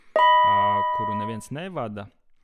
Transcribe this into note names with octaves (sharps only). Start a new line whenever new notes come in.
D#5 B5